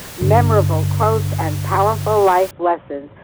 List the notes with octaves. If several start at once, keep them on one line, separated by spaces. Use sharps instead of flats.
A#1 G2 D3